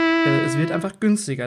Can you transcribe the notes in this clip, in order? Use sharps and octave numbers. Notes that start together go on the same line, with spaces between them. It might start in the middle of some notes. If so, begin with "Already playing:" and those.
Already playing: E4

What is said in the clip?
es wird einfach günstiger.